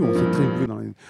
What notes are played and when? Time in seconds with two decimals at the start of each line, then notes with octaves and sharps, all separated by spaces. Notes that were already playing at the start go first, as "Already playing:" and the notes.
Already playing: F3 A#3
0.15 G2